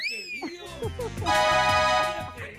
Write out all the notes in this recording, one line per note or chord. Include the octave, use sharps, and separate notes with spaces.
D#5 F#5 G#5 B5 D#6